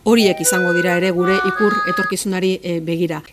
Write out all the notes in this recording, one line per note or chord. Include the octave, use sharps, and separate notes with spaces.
D#5 G5
B4
F#4 D6
C#5 D#6 G6 G#6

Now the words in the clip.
Horiek izango dira ere gure ikur etorkizunari e, begira.